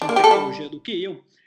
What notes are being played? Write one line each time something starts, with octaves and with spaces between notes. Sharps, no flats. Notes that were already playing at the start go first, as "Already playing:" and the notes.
D4
A#3
G4
A4
G3